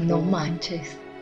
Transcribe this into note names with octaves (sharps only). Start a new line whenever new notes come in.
D3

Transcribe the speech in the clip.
No manches.